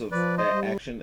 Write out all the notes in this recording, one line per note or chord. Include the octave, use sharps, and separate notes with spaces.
F3 B4 D5
C5 D#5
G3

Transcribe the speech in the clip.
of uh, action.